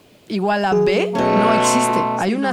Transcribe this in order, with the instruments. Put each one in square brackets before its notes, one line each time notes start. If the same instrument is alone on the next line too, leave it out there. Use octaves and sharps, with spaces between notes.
[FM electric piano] F#3 G#4
[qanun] B2 C#4 [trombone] A3
[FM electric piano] C6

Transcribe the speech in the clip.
igual a B, no existe. Hay una no.